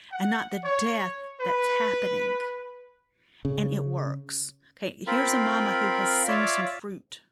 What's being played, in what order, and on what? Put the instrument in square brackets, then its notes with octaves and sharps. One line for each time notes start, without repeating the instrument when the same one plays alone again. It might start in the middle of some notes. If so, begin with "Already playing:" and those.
[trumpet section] F#5
C#5
B4
[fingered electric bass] C#3
[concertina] C4 F4 A#4 B5
F4 C#5 D5 E5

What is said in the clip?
and not the death that's happening. And it works. Okay. Here's a mama who has seen some fruit.